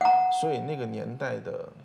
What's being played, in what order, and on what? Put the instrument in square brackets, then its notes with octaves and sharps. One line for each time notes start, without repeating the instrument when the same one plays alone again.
[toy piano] F#5 A#5